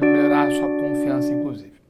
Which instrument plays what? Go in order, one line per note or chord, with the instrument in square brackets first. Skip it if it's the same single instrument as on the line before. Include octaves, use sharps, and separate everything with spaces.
[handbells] D4 F#4 D5 D7